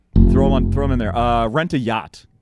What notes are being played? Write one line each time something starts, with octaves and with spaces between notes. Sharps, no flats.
F1